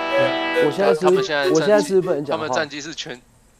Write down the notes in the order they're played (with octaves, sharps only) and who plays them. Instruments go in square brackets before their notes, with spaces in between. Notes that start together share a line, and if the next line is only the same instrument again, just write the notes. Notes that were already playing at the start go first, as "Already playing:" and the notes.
Already playing: [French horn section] B2 G3 B3 E4
[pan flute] C#5
B4
A#4
G4
F#4
D4
F#4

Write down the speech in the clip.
Yeah，我现在是，他们现在我现在是不能讲，他们战绩是全，